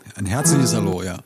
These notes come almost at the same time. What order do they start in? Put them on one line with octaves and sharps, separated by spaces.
G#4 E3 A3 F4